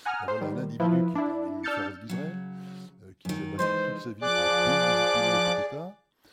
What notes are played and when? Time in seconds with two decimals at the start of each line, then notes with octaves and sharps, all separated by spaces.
0.05 F#5 G#5 A#5 D#6 F6
0.28 C5 C7
0.41 D#3 G3
0.80 F3 E4 B4
1.15 D4 E4
1.63 D4 E6 F6 G6 A6 C#7
2.09 C#3 F#3
3.25 F#2 D#3
3.59 E3 G#3 D#4 C5
4.22 F3 G#4 D5 D6 F#6